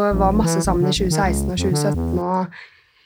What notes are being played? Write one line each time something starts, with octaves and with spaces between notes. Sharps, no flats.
A#1
A#1
E3
A1
D3
A#1
D#3
C#2
F2
D3
E2